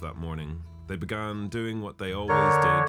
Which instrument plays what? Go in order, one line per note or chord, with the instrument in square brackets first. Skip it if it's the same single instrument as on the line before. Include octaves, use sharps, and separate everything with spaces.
[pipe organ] D3 C#5 [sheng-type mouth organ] A#4